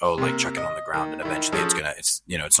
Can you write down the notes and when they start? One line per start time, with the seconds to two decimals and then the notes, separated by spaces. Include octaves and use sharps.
0.18 C3 A#3
0.57 D#5
0.94 D#3
1.22 D#3 E4
1.52 F3 C#4 G#4 A4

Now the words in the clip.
oh like chuck it on the ground and eventually it's gonna it's you know it's